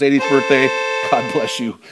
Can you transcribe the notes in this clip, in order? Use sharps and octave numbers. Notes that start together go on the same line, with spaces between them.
A4 C5